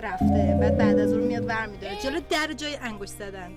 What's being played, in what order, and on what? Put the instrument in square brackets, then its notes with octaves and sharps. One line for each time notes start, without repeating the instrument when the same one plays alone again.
[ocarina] F#5
[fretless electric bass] F2 D3 G#3 C#4 [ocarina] F5
[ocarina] D5
F5
D5
B4
C#5
[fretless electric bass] A2 G#3 B3 D4 [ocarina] B4